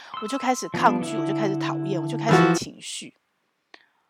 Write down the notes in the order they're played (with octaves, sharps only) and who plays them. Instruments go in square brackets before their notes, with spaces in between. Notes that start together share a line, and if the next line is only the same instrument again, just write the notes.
[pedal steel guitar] C6 E6
F3 B3 D4
D3 E4
[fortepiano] E3 F3 F#4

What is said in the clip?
我就开始抗拒，我就开始讨厌，我就开始有情绪。